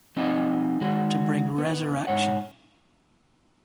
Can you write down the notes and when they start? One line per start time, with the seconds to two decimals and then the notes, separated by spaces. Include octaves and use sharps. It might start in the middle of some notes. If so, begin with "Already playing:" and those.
0.16 F3 C4 D#4 F#4 D#5
0.81 D#3 G#3 F#4
1.58 B3
2.07 G#2 C#5 F#5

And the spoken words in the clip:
to bring resurrection